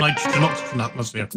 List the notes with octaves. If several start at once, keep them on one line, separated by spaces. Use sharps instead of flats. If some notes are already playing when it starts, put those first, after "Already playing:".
G5
A#4
C#4
C5
D5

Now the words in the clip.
nitrogen oxygen atmosphere.